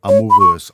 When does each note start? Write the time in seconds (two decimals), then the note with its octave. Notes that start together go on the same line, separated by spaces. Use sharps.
0.08 C#5
0.30 B5
0.40 C#6